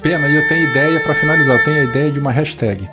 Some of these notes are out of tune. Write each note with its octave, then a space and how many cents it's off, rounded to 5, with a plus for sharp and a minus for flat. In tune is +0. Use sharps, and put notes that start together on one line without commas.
A4 +20